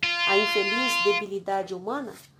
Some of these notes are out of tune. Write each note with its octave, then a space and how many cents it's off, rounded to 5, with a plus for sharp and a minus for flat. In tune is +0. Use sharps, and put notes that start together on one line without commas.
F4 -15